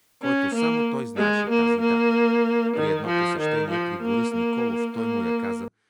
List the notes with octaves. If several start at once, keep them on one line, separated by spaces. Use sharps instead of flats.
C#4
A#3
G#3
A#3
A#3
D#3
F3
D#3
F3
A#3
A#3
A#3